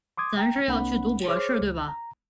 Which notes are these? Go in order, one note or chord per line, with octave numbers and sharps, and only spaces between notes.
C6 D6 D#6 G#6
G5 A#5
C2 A#3 C4 D4 F#5 B5
G#4 C5 C#5 D6 F6
C#2
A#5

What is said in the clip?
咱是要去读博士对吧？